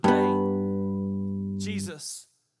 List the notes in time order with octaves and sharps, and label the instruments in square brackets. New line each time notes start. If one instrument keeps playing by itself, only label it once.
[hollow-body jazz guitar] G2 B3